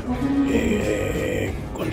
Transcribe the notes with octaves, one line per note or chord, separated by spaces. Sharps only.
B3
C#4
C#4
A#3
G#3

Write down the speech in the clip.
eh,